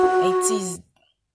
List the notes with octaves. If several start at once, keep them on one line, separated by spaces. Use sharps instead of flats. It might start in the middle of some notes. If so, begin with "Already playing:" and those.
Already playing: F#4